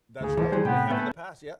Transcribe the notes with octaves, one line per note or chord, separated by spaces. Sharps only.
D2 C#3 G#4
E3 F3
E3 G3 G#4 C5
A2 C3 B3 G5
A3 B3 G#5 F#6 G6